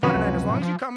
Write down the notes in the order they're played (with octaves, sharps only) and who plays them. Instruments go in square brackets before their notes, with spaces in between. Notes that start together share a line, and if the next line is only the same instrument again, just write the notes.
[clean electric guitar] F#2 C3 F3 [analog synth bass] D#3 [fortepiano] C#4 F#4 B4
[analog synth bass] C#2
A2
F3